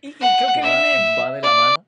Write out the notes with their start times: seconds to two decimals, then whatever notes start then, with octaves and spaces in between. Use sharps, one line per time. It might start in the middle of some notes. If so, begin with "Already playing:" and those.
0.21 F#5
0.62 E5
1.43 D5